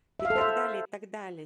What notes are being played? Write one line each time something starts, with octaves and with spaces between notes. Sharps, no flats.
E5
F5
A4
C5
E5